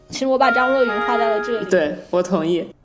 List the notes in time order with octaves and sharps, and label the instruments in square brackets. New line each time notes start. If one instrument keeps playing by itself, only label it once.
[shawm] A#4 [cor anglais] F5
[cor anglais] G#4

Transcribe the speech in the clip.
其实我把张若昀画在了这里。，对我同意，